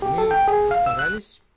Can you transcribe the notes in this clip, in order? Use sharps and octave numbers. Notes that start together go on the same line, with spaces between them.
G4
A4
G5
G#4
F5
E6
F#6